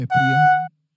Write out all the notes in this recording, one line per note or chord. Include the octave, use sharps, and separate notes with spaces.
F#5